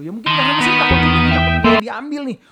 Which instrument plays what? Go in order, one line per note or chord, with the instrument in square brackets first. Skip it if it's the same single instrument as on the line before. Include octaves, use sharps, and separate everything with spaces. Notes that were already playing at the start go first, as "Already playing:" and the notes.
[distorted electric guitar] D#3 [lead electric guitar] A5 C6
[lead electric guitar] B3 [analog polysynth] D#6 B6 D#7
[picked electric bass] E2
[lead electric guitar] E5 [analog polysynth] G5
[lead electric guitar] F2 G#3 [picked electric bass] A#3 [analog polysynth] A4 E5 C6